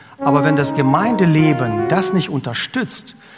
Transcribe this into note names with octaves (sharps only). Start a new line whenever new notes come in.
D#2 C#3 C#4
C#2 C#3 D#4
G#1 G#2 D#3
D#2 D#3 F4
D#2 C#3 F#4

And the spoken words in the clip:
Aber wenn das Gemeindeleben das nicht unterstützt,